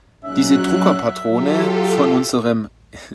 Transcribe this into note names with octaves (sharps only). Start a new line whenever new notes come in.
A#1 G#2 F#3 C#4 E5 F#6
F#3 F4 G4 A4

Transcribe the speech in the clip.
diese Druckerpatrone von unserem